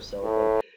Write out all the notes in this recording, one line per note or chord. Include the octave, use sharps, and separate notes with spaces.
A2